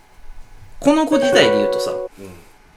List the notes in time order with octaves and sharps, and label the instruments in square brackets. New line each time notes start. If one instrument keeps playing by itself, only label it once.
[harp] C#5
G5
F#4
B4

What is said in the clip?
この子自体で言うとさ